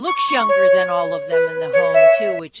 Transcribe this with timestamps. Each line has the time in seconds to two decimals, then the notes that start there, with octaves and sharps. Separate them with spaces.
0.07 C#6
0.29 C#6
0.49 C#5
1.32 B4
1.73 C#5
1.94 E5